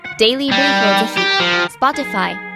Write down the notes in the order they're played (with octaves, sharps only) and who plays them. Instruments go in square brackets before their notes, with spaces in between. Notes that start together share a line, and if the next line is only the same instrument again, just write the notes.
[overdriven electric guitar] G3
G4
F3